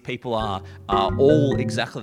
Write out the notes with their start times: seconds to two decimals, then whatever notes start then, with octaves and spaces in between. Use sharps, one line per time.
0.40 F#2 C#3 G4 G6
0.92 C#3 A3 F4 F#4 D#6
1.09 G2 D#3 A#3 F6
1.29 B2 A#3 F#4 C5
1.51 A2 D3 A3 A#3 F4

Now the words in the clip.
people are, are all exactly